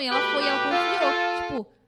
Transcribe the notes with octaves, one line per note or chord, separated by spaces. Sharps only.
B2 A3 G4 B4
G4 B4
F4 A4
F4 A4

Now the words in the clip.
e ela foi, ela confiou. Tipo,